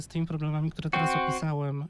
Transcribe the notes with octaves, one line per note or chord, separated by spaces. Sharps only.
C4 F#4